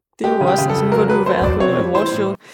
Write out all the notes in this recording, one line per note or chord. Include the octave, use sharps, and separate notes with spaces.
G#3 G4
C#3
G4
C#3
A4
F2
F#3 A#4
F#3 B4
A3 C5
F#3 D5
C4 C#5
G3
E3 C5
A2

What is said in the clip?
Det er jo også... Altså, nu var du jo vært på Mm. awardshowet.